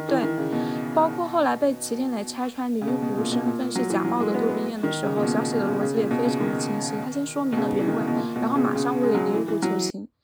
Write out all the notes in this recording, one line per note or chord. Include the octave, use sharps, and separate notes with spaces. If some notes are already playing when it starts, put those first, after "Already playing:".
Already playing: D#3
E3
D#3
C#3
B2
C#3
B2
B2
A#2
B2
A#2
F#3
E3
F#3
G#3
B3
B3
D#3
C#3
A#2
B2
B2
B2
C#3
C#3
A#2
B2
C#3
D#3
B2
C#3
E3
D#3
C#3
B2
A#2
B2
C#3
C#3
G#3
F#3
E3
E3
F#3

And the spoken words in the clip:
对，包括后来被齐天磊拆穿李玉湖身份是假冒的杜冰雁的时候，小喜的逻辑也非常的清晰。他先说明了原委，然后马上为李玉湖求情。